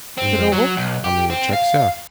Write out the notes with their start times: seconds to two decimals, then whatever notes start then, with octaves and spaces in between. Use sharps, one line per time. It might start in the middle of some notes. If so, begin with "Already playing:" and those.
0.17 C4
0.52 F#3
0.77 B1
1.04 G4
1.30 C4
1.53 F5